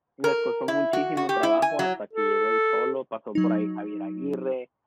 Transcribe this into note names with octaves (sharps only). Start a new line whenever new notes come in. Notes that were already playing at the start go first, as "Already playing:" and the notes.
A#4
E4
F#4
F#4
G4
E4
G#5
F#3
A4
F#3 D#4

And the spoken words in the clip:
les costó muchísimo trabajo hasta que llegó el Cholo, pasó por ahí Javier Aguirre,